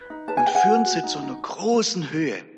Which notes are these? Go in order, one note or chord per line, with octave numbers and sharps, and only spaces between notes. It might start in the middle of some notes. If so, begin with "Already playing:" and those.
Already playing: B4
D#4
B4 A5
G#5
B4 G5
F#5 G#5
F#4
F#4
D#4
D#4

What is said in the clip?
und führen sie zu einer großen Höhe.